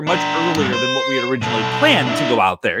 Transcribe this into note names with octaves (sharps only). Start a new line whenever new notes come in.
D4 A#4
G2 G#3
C5
B2 A4
D4 E4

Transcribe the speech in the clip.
much earlier than what we had originally planned to go out there.